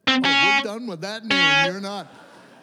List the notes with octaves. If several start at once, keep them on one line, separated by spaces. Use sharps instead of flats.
C4
C#4
C#4